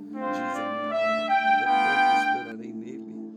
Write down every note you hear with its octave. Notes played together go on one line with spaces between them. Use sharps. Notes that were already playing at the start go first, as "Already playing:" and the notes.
C4 F4 C5
D5
E5
G5
B3 F4 G5